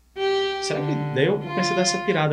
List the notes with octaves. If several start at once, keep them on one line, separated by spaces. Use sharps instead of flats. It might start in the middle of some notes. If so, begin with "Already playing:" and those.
G4
D3
F4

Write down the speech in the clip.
Será que. Daí eu comecei a dar essa pirada.